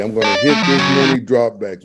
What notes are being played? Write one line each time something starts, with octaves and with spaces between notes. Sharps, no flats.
C#5 A5
D5
A3
F3
C#3 F#3
E3 D#4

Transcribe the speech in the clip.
I'm going to hit this many dropbacks.